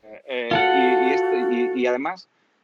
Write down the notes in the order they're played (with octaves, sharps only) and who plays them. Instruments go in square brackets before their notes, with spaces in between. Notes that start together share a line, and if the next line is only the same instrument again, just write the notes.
[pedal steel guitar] F4 A4 F#5 [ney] F#4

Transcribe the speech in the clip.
Eh, y, esto, y, además,